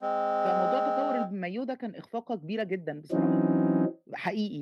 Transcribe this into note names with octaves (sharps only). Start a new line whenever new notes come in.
G#3 C4
E3 F#3 C4 C#4 D#4